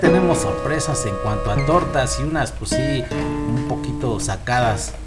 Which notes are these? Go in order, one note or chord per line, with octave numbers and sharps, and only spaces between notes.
D#2 F3 B3 C#4 B4 C#5 D#5 G#5
C#3 C7
D#4
D3